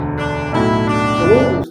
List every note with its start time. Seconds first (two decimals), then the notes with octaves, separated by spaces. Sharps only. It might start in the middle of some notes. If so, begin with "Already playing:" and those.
Already playing: E1 D2 D3
0.18 D4
0.53 B1 A2 F#3 A3 E4
0.87 D4
1.22 F#1 F#2 C#3 G#3